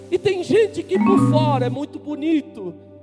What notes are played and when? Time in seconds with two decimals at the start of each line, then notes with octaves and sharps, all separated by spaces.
0.95 G#3
1.01 A#3
1.07 C#4
1.12 C4
1.18 B2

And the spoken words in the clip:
E tem gente que por fora é muito bonito,